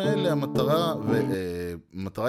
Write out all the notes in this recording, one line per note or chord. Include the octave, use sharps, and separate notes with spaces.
D3 A3 D4 A4
D3 A3 D4 A4
C3 G#3 B3 D4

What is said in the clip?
האלה, המטרה, והמטרה